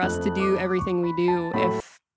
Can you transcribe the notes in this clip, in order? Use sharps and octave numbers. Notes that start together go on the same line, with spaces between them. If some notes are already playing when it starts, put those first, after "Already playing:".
F2 F3 A3 F#6
D6
C#6
B5
A5
A2 F#3 A3 B5